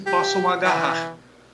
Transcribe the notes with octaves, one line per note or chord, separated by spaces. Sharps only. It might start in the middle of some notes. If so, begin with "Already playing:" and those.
G4
E3